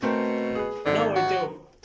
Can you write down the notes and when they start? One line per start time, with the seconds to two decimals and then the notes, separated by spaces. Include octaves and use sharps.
0.02 B2 A3 C4 A#4
0.55 G#4 B4
0.85 G#1 D3
1.16 F#4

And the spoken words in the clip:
No, güey, Teo.